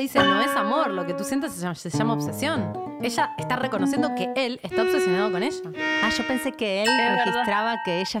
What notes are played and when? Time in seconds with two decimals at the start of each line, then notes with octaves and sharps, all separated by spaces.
0.16 C#4 C#5 C#6 G6 A6 F#7
1.93 D3
2.26 G#2
2.56 G#2
2.74 F#4
2.86 D4
3.00 A#3
3.18 A5
3.38 D#3
3.63 C4
3.78 C#4
3.97 B3
4.71 F#4
5.75 D#4 A#4
6.85 A5 A#5 G6 A#6 E7 F#7